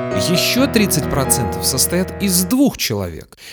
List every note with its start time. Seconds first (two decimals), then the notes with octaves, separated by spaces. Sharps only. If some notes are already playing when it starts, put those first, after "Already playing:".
Already playing: B2 E5
0.11 F#3 D#5
0.34 F#3 E5
0.57 E2
0.79 F#3
1.02 E2
1.25 A#3 G#5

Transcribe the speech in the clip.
Еще 30% состоят из двух человек.